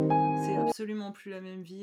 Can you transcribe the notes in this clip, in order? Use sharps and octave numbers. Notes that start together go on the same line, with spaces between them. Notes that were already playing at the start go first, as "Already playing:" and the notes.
Already playing: D#3 G3 C4 D#4
G#5
A#3 D#4